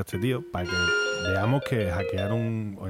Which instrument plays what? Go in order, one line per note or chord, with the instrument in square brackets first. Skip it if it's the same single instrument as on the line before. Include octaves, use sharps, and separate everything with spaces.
[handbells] F4
F4
[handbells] F#4 [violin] F6
[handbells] G#4
C5
D#5
C#5
C5
C5
A#4
D#5